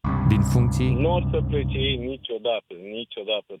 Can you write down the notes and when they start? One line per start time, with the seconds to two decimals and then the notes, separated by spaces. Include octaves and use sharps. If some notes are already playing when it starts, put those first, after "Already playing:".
0.04 C#2 G2 C3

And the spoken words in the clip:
din funcții, Nu or să plece ei niciodată, niciodată.